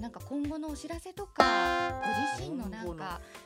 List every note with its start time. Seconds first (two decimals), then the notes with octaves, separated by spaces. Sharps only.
1.40 C4 F4
2.02 G#5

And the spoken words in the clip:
なんか今後のお知らせとかご自身のなんか